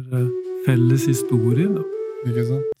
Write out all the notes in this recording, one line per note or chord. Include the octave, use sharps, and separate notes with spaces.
F#4
F#4
E4
E4
G4
F#4
A4
G4
A4
A4